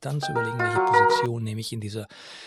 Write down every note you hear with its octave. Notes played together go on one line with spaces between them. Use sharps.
G5
A#4
F4
F#3
A#4
A#4